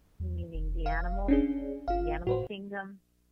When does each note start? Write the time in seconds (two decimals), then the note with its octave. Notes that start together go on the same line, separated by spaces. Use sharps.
0.20 E2
0.54 F1
0.86 F5
1.28 C#4 D4 G#4
1.88 G1 F4 F5
2.27 A2 F#4 B4 C5